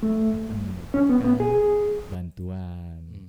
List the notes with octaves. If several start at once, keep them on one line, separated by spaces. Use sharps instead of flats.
A3
C#4
B3
B3
G#4